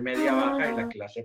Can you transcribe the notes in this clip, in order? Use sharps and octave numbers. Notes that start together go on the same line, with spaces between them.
D#4
C4
C#4
A#3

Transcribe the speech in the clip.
media baja y la clase